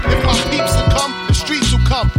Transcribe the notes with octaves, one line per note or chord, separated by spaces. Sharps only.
E2 C3 F3 C#5
C5
C#5
E5